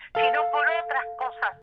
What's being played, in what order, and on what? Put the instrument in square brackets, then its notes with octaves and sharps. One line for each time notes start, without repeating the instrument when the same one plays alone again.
[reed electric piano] A4 F5